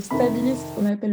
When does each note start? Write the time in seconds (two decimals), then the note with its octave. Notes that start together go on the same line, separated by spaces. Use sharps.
0.11 F2 C3 D#3 B5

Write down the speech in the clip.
stabilise, c'est ce qu'on appelle